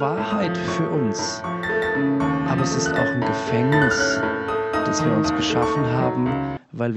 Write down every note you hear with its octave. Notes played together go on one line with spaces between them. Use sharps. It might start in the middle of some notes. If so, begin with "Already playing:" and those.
Already playing: A3 F6
A2
D#6
F3
A2 C#6
A3
A2
F3 C#6
A6
A3
A6
C#3
D#2 C#6
F3
D#6
A3
F#6
C#4 A6
A2
A3
A2 A6
F#6
F6
C#4 F#6
F6
A2
A3 D#6
D#4 D#6
D#3 D#6
D#2 D#6
A3
C#6
D#4
F#3
C#2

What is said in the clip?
Wahrheit für uns aber es ist auch ein Gefängnis dass wir uns geschaffen haben, weil